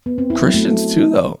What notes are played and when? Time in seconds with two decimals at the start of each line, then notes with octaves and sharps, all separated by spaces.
0.06 B3
0.18 C4
0.30 E4
0.42 F#3
0.54 A3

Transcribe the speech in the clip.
Christians too, though.